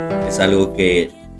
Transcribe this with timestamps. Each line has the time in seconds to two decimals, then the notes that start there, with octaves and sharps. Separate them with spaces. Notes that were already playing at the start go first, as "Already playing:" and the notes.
Already playing: E3
0.10 G3